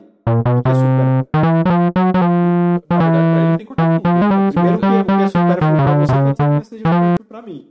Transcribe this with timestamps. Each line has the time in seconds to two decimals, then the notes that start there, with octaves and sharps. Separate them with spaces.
0.27 A#2
0.45 B2
0.65 C3
1.34 D#3
1.43 E3
1.65 F#3
1.70 F3
1.96 F#3
2.14 F#3
2.21 F3
2.91 F3
3.00 E3
3.78 E3
4.05 F3
4.21 G#3
4.31 G3
4.56 F3
4.83 G3
5.08 G3
5.35 F3
5.61 D#3
5.79 C#3
5.87 D3
6.09 C3
6.13 C#3
6.39 D3
6.85 E3
6.92 F3